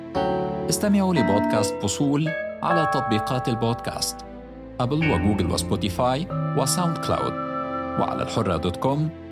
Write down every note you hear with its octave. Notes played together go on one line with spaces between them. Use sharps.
D2 F#3 C#4 F#4 G4
A#3 D4 E5 A#5 B6
B4
D5 D#5 G#6 C#7
D5 G5 C#6 E6 G#6
F2 F3 D4 F#4 C#5 G5
D#3 C4 D5 E6